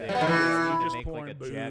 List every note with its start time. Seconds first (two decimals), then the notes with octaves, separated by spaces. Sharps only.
0.09 G3
0.15 B3
0.21 D#3
0.27 E3